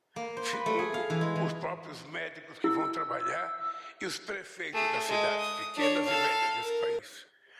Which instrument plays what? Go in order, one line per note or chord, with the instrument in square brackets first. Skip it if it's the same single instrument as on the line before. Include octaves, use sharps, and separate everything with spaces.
[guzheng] A#3
C5
B4
A3
G#4
F5
E3
G#3
E3
[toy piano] E4 [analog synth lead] E6
[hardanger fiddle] A3 G#4
G#3
D#6
D4 C#5
A4 F5
A#4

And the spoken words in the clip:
Segundo, os próprios médicos que vão trabalhar e os prefeitos das cidades pequenas e médias desse país.